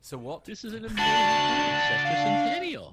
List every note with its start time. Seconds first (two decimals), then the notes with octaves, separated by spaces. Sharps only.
0.99 D4 F#4 A5
2.04 F5